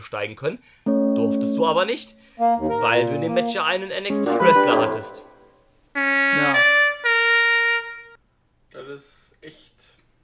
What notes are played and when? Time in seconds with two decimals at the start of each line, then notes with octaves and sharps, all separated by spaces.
0.86 A3 C#4 C#5
2.40 A#3
2.57 D#2
2.69 A#4
2.91 A#2
3.27 A#3
4.10 G#3 C#4
4.26 A#2 D4 F4 F#4
4.40 F3 G#3 B4
4.56 D4 G4
4.71 F2 A2
5.96 C#4
6.54 D5
7.05 A#4